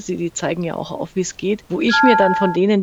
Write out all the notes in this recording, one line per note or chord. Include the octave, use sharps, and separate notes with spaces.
A5 F6 G#6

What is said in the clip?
Sie die zeigen ja auch auf, wie es geht, wo ich mir dann von denen